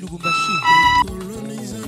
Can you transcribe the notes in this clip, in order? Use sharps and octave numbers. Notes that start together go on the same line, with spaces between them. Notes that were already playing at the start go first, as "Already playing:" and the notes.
E6
B5